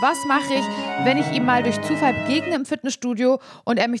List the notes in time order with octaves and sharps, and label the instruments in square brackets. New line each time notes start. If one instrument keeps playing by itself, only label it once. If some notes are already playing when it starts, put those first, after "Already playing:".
Already playing: [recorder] B5
[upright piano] C#4
C#4
[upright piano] G#3 [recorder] A#5
[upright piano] C#4
[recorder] G#5
F#5
[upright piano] C#3
[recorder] F#5
[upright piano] D#3 [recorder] E5
[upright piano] G#2
[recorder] D#5
[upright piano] G#3
[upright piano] D#3 [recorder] E5
[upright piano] G#2
C#4
[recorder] D#5